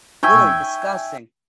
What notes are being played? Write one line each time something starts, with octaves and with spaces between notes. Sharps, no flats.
E5 G5 G#5 C#6